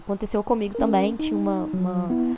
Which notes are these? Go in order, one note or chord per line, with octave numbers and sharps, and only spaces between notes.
C#4 A#4
D#4
F#3
B3 E4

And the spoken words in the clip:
Aconteceu comigo também, tinha uma, uma,